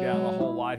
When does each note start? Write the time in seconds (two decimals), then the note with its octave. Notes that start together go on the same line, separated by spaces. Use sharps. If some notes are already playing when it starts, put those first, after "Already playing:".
Already playing: F#3
0.13 G#3
0.41 E4